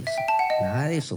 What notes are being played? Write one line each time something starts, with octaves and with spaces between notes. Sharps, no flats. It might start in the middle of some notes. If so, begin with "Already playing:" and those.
E5
G5
A5
F#5
D#5